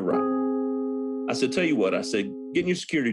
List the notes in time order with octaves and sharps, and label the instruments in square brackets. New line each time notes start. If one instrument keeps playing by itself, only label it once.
[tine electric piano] C4 G#4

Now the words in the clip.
right. I said, tell you what. I said, get in your security